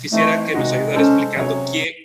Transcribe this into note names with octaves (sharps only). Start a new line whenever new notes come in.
E3 A3 C4 D#4
C3 D#3 G#3 D#4 F#4
G#3 C#4 D#4 A4 C5
C3 F#3 C#4 G#4 C#5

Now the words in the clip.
quisiera que nos ayudara explicando quién,